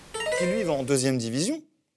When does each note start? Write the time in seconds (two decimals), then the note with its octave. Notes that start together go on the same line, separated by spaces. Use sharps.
0.14 A4
0.20 A#5
0.26 D#5
0.32 B4
0.38 C5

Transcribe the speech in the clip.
qui lui va en deuxième division,